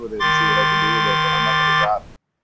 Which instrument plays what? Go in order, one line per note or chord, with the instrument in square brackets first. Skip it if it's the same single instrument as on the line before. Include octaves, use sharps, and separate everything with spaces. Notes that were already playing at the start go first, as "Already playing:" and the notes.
[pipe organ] D#3 C6 D6 A6